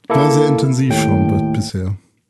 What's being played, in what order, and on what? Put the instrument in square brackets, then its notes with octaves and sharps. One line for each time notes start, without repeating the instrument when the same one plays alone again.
[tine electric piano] A#3 E4 A4
D#2 A2 G5